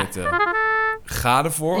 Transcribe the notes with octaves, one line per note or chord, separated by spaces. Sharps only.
D5
F4
G#4
F4
A4